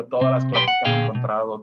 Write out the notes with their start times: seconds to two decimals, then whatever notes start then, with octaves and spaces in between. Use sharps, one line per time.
0.21 C3 C4
0.54 B1 G4 B4 G5 A5 C6
0.68 F#5
0.85 A#2 D3 G#4 F5 G5
1.15 B2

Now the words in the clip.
a todas las clases que han encontrado,